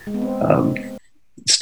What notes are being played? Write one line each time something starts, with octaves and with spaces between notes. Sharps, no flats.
G#3
B3
C4